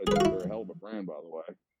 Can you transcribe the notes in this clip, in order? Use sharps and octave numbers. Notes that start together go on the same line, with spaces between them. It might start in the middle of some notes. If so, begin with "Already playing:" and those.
E4 F#4 G#4 B4 F5